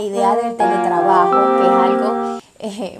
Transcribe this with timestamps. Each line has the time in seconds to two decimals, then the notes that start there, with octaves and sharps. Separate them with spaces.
0.15 A#3
0.60 F#3 A#3 F4 G#5
0.96 D#3 G4
1.33 A#3 C4 E6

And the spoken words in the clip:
idea del teletrabajo, que es algo eh,